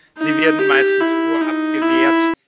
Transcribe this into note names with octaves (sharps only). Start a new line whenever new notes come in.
D#4
G4
E4
D#4
E4